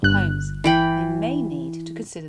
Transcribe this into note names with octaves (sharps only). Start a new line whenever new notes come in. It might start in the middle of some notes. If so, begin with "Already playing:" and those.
G1 F#6
E3 G5 B5